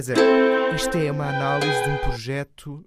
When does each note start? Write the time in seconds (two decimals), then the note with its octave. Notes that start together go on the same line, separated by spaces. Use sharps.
0.15 C4 E4 A4
1.24 B4 G5
1.61 G#4 G#5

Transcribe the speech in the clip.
dizer, isto é uma análise de um projeto,